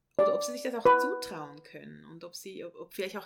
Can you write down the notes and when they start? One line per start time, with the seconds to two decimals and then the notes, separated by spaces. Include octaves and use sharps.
0.19 D5
0.85 B4